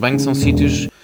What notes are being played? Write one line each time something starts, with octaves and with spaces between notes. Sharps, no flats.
C#3
E1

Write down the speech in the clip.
banho são sítios